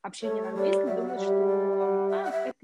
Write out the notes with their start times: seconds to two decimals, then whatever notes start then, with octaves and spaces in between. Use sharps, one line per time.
0.23 A3 C#5
0.43 C#5
0.54 G3 D5
0.85 F#3 E5
0.98 E5
1.06 F#5
1.17 G3
1.26 E5
1.46 D5
1.71 E5
1.78 F#5
2.08 E5
2.24 F#5
2.31 E5